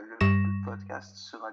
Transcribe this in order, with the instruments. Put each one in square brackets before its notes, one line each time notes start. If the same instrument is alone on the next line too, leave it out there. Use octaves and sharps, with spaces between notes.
[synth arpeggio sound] G2 G3 C#6 A#6 E7